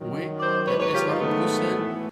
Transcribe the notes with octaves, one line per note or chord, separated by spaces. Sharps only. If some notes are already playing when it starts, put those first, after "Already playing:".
Already playing: F#2 D#3 F#3
C5 D5
G#2 D#3 F#3 B4 C#5
B4 C#5
F4 G4
D#4 F4
A3 B3
A2 E3